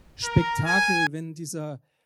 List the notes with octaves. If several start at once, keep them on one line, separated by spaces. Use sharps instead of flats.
A#4
G#5